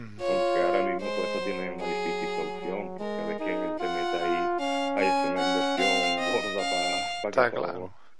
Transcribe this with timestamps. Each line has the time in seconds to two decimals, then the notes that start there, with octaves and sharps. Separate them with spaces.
0.21 F4 C#5
1.01 G#3 C5
1.41 F#3
1.80 G#4
2.60 F#3
2.99 G#3 A#4
3.40 D#4 G#4
3.79 F4 F#5
4.20 F4
4.60 C#4 F5
4.99 G#5
5.38 F#5
5.78 C4 F5
6.18 D#5
6.58 C#4 F5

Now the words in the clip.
aunque ahora mismo pues eso tiene una difícil solución porque a ver quién se mete ahí ahí es una inversión gorda para claro.